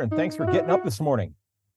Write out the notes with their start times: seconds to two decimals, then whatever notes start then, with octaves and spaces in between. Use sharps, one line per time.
0.12 D#4
0.41 E4
0.47 F#4
0.55 E4
0.69 F#4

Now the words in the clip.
And thanks for getting up this morning.